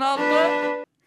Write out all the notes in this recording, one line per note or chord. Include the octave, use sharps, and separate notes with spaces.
D4 B4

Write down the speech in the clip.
aldı.